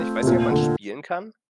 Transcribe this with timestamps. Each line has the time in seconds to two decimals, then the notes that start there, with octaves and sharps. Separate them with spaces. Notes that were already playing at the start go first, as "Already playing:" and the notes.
Already playing: A3 C4 F4
0.23 C3
0.27 A#2
0.51 D3